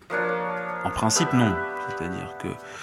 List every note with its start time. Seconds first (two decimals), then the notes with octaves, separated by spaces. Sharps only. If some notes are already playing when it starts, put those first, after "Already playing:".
0.10 F3 A#3 D4 C#5
1.15 B3 G4 B4 E5